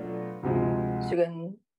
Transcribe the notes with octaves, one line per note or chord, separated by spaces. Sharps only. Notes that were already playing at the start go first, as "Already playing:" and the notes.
Already playing: B2 F#3 A3 D4 F4
D2 C3 F3 G#3